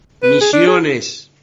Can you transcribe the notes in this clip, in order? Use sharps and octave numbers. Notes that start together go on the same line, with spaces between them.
B4
G#4
D4
G#4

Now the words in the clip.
Misiones